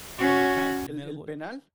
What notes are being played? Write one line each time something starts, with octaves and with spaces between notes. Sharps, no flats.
C#4 F#4